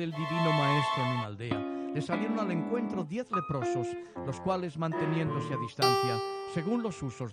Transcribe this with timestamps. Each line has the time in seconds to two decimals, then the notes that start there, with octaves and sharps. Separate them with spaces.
0.16 E5 A5 C6 C#6
1.51 C#4 F4 D#5
2.12 G#3 A#3 B3 C#4 D4 E4
3.33 D#6
3.62 F4
4.16 F2
4.92 D#3 F#3 F4 E5
5.26 A#2 D3 D#3 C6
5.82 G4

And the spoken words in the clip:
el divino maestro en una aldea, le salieron al encuentro diez leprosos, los cuales, manteniéndose a distancia, según los usos